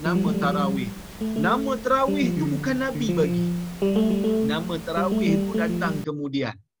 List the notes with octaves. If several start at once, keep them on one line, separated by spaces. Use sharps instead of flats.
F3
G3
A3
G3
F3
G3
A3
A3
A3
G3
F3
D3
D3
F3
F3
G3
A3
G3
A3
G3
A3
G3
A3
F3
G3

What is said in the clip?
nama tarawih. Nama tarawih itu bukan Nabi bagi. Nama tarawih itu datang kemudian.